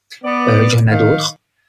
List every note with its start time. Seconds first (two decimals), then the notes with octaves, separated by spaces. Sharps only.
0.24 B3 D5
0.89 D#3 F5